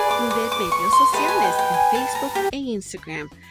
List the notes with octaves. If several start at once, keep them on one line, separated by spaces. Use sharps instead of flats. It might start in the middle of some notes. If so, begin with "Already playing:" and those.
Already playing: G#4 B4 D5
D6
D6
D6
C#6
C6
G4 B4 D#5 A5
G#5
G5
G5
G#5
A5
A#5
G4